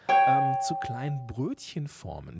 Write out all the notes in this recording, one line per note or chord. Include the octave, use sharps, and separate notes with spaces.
C#5 G5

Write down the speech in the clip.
ähm, zu kleinen Brötchen formen.